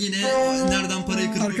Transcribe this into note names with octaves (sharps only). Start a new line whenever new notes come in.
C4
A3